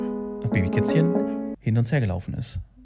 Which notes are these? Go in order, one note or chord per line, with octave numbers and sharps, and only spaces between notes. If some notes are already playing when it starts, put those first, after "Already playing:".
Already playing: G#3 B3
A3 C#4
G#3 B3
C#4
G#3 B3
A3 C#4